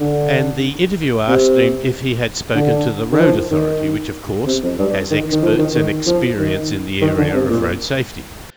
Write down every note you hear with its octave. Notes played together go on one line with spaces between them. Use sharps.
D3
C3
D3
D#3
F3
D#3
C3
F2
G2
D#3
D#3
F3
D#3
D#3
F3
D#3
D#3
D3
C3
A#2